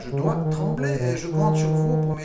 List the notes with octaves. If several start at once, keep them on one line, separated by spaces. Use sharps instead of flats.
C#3
D#3
E3
D#3
D#3
C#3
B2
D#3